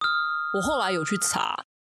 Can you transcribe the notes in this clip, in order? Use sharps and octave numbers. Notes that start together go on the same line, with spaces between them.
D#6 F6